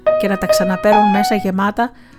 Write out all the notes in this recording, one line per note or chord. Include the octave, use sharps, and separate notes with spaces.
D#5
D#5
G#5
F#5